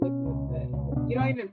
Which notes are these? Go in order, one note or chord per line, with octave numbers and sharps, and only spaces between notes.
B2 C#4
C#2
B2
C#2
C#4
B2 D4
B2 B3